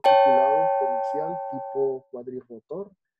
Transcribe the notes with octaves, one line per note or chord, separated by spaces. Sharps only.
C#5 G5 A5